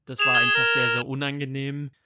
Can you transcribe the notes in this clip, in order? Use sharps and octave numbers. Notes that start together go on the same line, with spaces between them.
G#4 E7 F7
G#6 G7
A#4